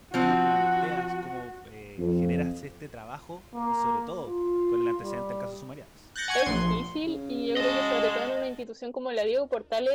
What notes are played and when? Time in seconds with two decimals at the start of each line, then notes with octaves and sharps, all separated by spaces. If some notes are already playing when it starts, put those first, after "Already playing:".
0.14 F3 C4 F#4
1.99 F2
3.54 A#3
4.26 F4
5.02 G3
6.16 F#6 G6 A6 A#6 C#7
6.28 F#5 G#5 C#6 G#6 C#7
6.46 A#1 C6
7.07 C#3
7.57 G#3 F#4 A4 D#5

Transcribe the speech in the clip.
tú planteas, cómo eh, generas este trabajo y sobre todo con el antecedente del caso sumariadas? Es difícil y yo creo que sobre todo en una institución como la Diego Portales